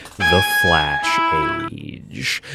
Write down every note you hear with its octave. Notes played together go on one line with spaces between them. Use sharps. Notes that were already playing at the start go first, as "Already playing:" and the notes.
G#5
E4